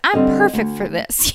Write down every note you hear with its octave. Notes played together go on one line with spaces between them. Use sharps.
D3 G3 C4 D#5
D2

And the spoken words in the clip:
I'm perfect for this,